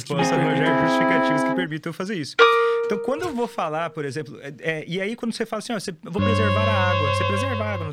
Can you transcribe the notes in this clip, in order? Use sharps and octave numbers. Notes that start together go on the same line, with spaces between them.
C4 G#4
E4
A#4 D6 D#6
G2 C5 C#5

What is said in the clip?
eu que posso arranjar permitam... justificativas que permitam eu fazer isso. Então, quando eu vou falar, por exemplo... É, é e aí, quando você fala assim, ó, você, eu vou preservar a água. Você preserva a água na